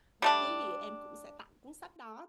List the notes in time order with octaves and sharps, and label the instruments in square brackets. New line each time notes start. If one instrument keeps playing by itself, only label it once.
[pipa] G3 A3 D4